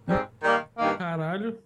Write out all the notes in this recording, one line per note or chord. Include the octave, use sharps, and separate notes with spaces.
G#2 G3 C4
D#3 G3 A#3
G2 D#3 A#3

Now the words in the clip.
Eu, Caralho.